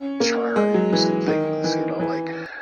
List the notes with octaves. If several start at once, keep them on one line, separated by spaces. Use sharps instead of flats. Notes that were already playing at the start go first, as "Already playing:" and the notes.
Already playing: C#4
A#3
G#3
F#3
E3
D#3
E3
E3